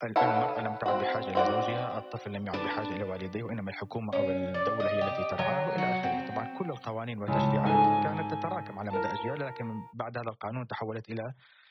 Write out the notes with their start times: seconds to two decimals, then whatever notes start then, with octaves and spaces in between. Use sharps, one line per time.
0.16 A4 B4 C#5 F5 F#5
0.86 C4 F#4
1.35 C4 F#4 D5
2.53 D4 B4 A5
4.13 C#4
4.54 D5
4.80 D#5
5.01 G4
5.39 F#3
5.78 F#4
6.03 C4
7.28 C#2 A5
7.65 G#2 A4 G#5
8.90 A#4 A5